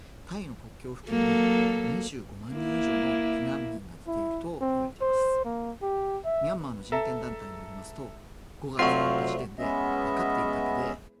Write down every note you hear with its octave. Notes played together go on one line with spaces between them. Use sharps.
F#3 A#3 A4
A#3 E4
E4
C4
C5
A#3
G4
E5
A4 E5 A#5
D2 C3 F#3 C4 F4 F5 F#5 C#6
G#3 B3 C#4 D#5 E5